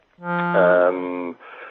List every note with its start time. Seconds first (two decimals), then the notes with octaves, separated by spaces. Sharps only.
0.21 F3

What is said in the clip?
ähm,